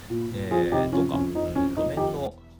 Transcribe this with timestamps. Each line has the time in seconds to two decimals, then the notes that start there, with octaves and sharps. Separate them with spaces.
0.10 A#2
0.30 A#2
0.51 F2 F4 G#4
0.72 C3 D#4 G4
0.92 F3 C#4 F4
1.14 F2 C#4
1.35 F2 D#4
1.55 F2 C#4
1.77 F2 D#4
1.97 F2 D#4 G4